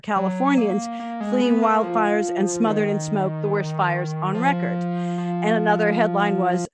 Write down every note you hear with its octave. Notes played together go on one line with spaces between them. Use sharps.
F#3
A#3
A#3
G#3
B3
A#3
F3
D#3
F3
F3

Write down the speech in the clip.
Californians fleeing wildfires and smothered in smoke, the worst fires on record. And another headline was,